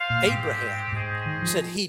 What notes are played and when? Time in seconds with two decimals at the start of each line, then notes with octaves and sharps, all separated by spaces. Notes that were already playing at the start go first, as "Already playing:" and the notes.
Already playing: F4 C5 F5
0.10 A#2
0.26 G#2 G#3 C4 G4
0.92 G#2 C#4 G#4 C5 D#5 G5
1.26 D#3
1.42 F3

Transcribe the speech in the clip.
Abraham said he